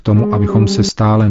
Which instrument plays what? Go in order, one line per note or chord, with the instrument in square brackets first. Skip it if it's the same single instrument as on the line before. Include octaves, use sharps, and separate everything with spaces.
[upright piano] G#3
G3